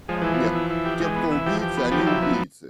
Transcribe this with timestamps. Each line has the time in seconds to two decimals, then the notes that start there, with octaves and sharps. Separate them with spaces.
0.08 F3 G#3
0.22 E3 E4
0.34 F3
0.39 B3
0.55 E4
0.70 E4
0.85 G4
1.00 E3 G#3
1.16 B3
1.32 E4
1.46 F3 G4
1.62 G4
1.77 B3
1.91 F3 G4
1.99 F#3
2.06 F3 E4
2.22 B3